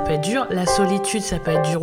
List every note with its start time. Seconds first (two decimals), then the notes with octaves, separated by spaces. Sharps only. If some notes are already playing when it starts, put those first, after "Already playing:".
Already playing: D4 G4
0.67 G4 C5
1.47 D5
1.55 G4 C5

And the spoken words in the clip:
peut être dur, la solitude ça peut être dur